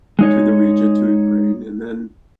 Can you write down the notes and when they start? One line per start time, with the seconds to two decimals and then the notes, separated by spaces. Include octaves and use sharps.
0.19 G#3 D#4 C#5